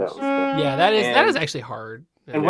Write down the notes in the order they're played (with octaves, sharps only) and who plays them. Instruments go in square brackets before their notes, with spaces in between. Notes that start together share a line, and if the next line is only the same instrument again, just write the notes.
[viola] C#4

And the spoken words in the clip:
That was tough. yeah that is that And- is actually hard and Yeah.